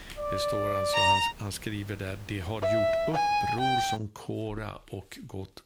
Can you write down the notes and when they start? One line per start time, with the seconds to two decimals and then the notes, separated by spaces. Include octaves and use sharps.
0.19 D5
0.94 A#5
2.62 E5
3.14 G#5
3.60 G5